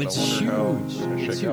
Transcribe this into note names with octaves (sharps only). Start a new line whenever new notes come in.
C3 D#3 G#3 C4
C3 D#3 G#3 C4
C3 F3 G#3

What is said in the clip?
It's I wonder huge. how that's going to it's huge.